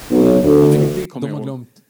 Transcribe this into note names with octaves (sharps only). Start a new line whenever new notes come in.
B1
D2